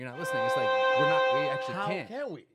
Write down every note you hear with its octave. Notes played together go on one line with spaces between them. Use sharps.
C5 G5